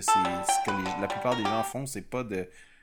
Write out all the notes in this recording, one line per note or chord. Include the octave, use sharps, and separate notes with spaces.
A4
G3
G5
B4
D3
G3
A#4
G4